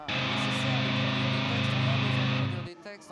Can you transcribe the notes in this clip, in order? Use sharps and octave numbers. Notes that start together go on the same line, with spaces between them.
G#2 C3